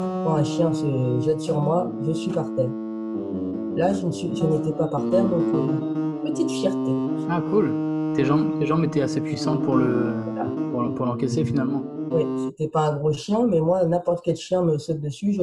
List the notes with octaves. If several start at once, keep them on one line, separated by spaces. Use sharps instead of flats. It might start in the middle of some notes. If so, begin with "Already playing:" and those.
Already playing: F#3
D#3
D#3
F#3
F#3
A#2
A2
G2
F#2
A2
F#2
G2
A2
F#3
D#3
D3
A#2
A#2
A2
A2
C3
D#3
D#3
D#3
D3
C3
D#3
D#3
D3
C3
D#3
D#3
A2
C3
D#3
D3
C3
A#2
A#2
C3
D3
D#3
C3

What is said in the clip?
quand un chien se jette sur moi, je suis par terre. Là, je ne suis, je n'étais pas par terre, donc euh, petite fierté. Ah, cool. Tes jambes, tes jambes étaient assez puissantes pour le, pour, pour l'encaisser finalement. Oui, c'était pas un gros chien, mais moi, n'importe quel chien me saute dessus, je